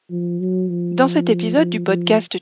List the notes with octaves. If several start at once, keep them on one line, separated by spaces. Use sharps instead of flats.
F3
F#3
F3
F3
F3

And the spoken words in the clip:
Dans cet épisode du podcast